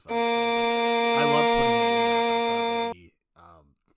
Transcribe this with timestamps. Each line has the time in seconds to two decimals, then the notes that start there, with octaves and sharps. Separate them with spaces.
0.12 A#3 D6